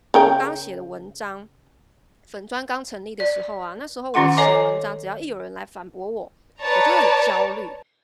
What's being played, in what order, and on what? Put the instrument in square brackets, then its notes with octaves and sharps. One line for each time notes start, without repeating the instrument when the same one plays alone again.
[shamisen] C#3 A#4 G5
[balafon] D5
D#3 C#4 F4 F#5 C6
A4 C#5 D#5 G#5 A#5 D6
[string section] B4 C#5 D5 A5 A#5